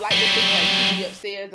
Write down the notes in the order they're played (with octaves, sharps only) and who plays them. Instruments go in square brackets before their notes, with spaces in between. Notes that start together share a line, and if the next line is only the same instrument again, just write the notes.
[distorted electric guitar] F#3 G3